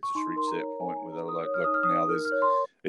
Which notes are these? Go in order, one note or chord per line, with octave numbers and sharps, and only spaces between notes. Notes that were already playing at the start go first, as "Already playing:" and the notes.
C#6
D#4 C6
A#4 C6
A#5
C#5
D#4 G#5
A#5
D#4
A#5
A#4
D#6
C#5 D#6
F6
D#4 D#6
F6
D#6
D#4
A#4 F6
F6
C#5
C6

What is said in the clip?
just reached that point where they were like, "Look, now there's a